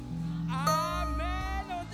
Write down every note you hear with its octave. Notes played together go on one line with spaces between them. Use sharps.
E3
D#5
B1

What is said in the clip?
Amen und